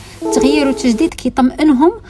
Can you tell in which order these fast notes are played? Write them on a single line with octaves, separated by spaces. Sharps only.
E4 A4 G#4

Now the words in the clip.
التغيير والتجديد كيطمئنهم